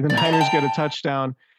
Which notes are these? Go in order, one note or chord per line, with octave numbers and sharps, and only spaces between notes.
D5
A#5
D#5
A5
G5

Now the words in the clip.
The Niners get a touchdown